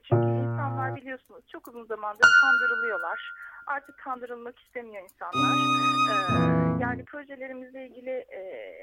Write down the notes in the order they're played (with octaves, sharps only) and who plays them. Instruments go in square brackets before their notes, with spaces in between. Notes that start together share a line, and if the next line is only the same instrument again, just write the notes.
[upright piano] A#2
[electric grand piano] F6 F#6
[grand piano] C3 D4 [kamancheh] D#6
[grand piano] F2 A#2 [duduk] E3